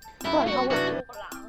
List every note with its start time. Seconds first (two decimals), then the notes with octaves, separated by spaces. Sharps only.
0.25 F#2 E4
0.47 F#4
0.70 E3 B3 D4 F#4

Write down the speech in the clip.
不然他会把握啦。